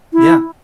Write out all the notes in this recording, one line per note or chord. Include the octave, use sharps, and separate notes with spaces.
E4